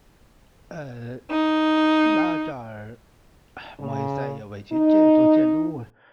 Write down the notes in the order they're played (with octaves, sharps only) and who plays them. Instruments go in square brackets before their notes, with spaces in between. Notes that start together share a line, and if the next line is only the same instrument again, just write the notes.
[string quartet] D#4
[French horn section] C#3
D#4